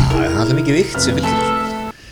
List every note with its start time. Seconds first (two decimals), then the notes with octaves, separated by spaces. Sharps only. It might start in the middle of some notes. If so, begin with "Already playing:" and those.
0.10 E4 G#4 A#4
0.94 F1 B4 F6
1.23 A3 A4 B4 E5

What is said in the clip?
það er alltaf mikið vikt sem fylgir þessu.